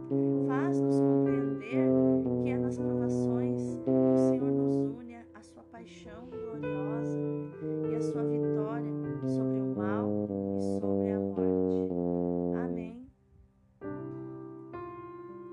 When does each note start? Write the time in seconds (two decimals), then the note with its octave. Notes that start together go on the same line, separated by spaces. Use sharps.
0.12 C#3
1.72 C3
2.25 B2
2.79 B2
3.87 C3
4.40 C#3
6.54 D3
7.62 D#3
8.14 D3
8.69 D3
9.22 C3
9.76 G#2
10.29 G2
10.82 G2
11.36 F#2
11.90 F2